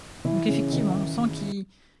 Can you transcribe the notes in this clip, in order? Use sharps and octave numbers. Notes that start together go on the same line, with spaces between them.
E3 E4
C#3 C#4
D#3 D#4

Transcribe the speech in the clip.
Donc effectivement, on sent qu'il